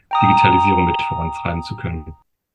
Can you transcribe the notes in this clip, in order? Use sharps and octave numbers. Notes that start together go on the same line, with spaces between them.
G5 A#5 D#6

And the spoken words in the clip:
Digitalisierung mit vorantreiben zu können.